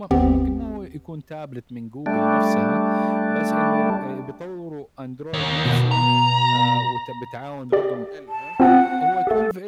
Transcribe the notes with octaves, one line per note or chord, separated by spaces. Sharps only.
G1 D#2 B3 C4 G4
G3 A3 D4
D#2 C#5
B2
A#5
G4 D5
A5
C4 F4 F#5 G5
A3 G4 A4